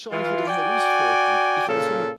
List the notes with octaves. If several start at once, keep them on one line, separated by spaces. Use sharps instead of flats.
E3 F4
F#4 D5 G5 G#5
A#2 C#3 A4